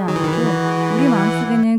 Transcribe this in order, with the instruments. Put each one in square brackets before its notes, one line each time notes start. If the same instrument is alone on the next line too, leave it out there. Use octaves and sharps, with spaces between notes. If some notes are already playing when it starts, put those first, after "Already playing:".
Already playing: [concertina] G#3
[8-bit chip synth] F#3 [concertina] D#4
[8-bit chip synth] E3
[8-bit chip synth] D#3 [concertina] B4
[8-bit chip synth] E3
[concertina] F#4
G#3
B4
E4
F#5
E4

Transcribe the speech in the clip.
않아도 우리 마음속에는